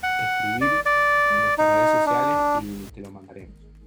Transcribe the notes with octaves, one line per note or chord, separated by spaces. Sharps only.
F#5
D5
D5
D#4
D4